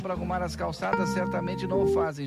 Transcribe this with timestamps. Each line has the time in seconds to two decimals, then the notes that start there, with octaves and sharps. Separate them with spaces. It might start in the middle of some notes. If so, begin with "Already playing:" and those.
0.16 D#2 A3
0.93 C2 G3 G#3 A#4
1.73 E2 A#3 C#4 G4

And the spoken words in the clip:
para arrumar as calçadas, certamente não o fazem,